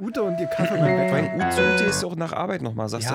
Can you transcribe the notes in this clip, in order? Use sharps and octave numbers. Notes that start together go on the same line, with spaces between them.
E5
F#3 A#6 C7
F2 F#5 G#6
F#3 B4
G1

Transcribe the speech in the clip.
Ute und ihr Kaffee beim Vor Bäcker. allem Ute, zu Ute ist auch nach Arbeit nochmal, sagst du?